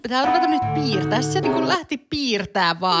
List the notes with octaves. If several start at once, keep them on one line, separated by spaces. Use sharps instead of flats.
C4 E4 F4 F#5
A2 D3 E3
D#4 F#4
C3 D#3 F#3 C4 G4 G#4